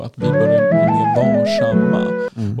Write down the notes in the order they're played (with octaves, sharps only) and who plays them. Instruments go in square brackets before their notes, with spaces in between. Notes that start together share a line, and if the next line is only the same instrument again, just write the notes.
[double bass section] D3 F#3 [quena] B4
[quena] C#5
D5
C#5
[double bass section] E3 G#3 [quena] E5
[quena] A5
G#5
D5
[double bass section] G#3 B3 [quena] E5
[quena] D5
E5
C#5
[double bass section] F#3 A3 [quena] B4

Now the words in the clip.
Att vi börjar bli mer varsamma. Mm.